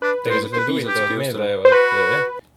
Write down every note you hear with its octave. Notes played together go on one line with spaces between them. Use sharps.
D4 B4
C5
C5
B4
G4
C5
F#4 B4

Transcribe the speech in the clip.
olid huvitavad, meeldejäävad, jah.